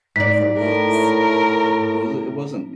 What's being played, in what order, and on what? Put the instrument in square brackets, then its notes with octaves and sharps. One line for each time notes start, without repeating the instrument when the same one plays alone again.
[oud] G#2 D5 [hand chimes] B6
[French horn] A2 [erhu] A#4